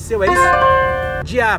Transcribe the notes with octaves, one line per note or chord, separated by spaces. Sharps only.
F4
C5
F#5
D5
C5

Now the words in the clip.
seu, é isso? Dia